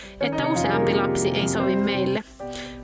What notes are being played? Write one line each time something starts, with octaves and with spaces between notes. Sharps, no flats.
D#3 C#4 C#5
D#4 D#5
C3
C#4 C#5
F2 F4 F5
G#4 G#5
C3 A#3 A#4
G4
C3
G3
C3
F2
G3 C4 C5
G3
C3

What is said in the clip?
että useampi lapsi ei sovi meille.